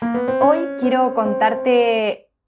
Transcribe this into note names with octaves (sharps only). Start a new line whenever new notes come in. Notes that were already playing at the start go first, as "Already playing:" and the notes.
A#3
B3
C4
C#4
C4
C4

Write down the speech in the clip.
Hoy quiero contarte